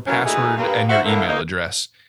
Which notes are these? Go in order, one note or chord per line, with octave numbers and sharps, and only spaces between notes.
E3 F#3 A#3 C#4
A#2 E3 A3 D#4 F#4 G#4
G2 A#3 B4
F#4 C5 E5
A2 D3 A#3 B3 E4 A#4
A#3 D#4